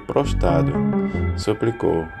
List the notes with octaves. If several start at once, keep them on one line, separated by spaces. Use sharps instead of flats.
F#1
C#3
G#3
G3
F2